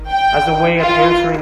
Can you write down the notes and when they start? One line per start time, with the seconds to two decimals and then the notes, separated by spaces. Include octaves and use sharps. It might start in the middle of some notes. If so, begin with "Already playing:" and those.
0.12 G5
0.81 F4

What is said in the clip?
as a way of answering